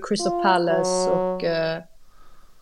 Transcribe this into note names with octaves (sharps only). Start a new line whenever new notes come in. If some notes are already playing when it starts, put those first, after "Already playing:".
F4
F#3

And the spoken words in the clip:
Crystal Palace och eh,